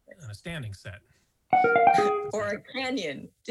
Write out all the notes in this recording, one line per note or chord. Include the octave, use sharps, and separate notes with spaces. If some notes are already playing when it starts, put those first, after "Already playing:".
F#5
A#4
F5
G5
G#4